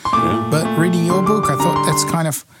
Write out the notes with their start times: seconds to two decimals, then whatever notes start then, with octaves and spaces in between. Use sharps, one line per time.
0.05 C6
0.13 A#2 A3 D6
0.61 A#2 A3
1.10 D3 G3 C6
1.26 D6
1.43 D6
1.59 D3 G3 A#5
1.76 C6
1.92 C6